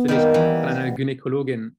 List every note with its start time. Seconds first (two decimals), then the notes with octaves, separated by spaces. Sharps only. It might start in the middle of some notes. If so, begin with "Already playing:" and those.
Already playing: B3
0.08 D#3 G3 A#3
0.34 E3